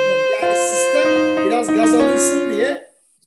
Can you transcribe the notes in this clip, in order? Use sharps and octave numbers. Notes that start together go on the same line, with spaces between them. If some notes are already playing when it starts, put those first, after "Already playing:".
Already playing: C5
F4 C5
C5
D#4
D#4
D#4
D#4
D#4
C#4 F4